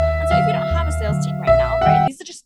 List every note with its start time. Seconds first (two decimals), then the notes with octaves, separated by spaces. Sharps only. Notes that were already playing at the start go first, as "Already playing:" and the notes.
Already playing: D#2 E5
0.31 D3 F#3 F5
0.70 D#2
1.09 D3 F#3
1.47 A#1 E5
1.81 F#5
1.86 D#3 G3 G5